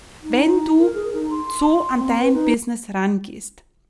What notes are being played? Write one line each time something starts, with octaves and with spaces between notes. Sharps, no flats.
D#4
A#4
G#4
D#4
C6
C4
B4
D#4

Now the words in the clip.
Wenn du so an dein Business rangehst.